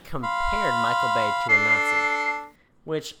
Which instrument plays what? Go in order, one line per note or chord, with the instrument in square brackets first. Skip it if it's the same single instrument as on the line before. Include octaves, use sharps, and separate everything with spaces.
[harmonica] F5 B5 C6
[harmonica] D4 A4 [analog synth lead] C7